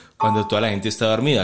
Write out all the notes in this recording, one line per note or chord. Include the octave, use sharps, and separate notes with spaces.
G#4 A5 C6 C#6 D#6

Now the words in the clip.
cuando toda la gente está dormida.